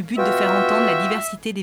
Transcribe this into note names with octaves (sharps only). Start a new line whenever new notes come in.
B2 F4 F#4 E5 G5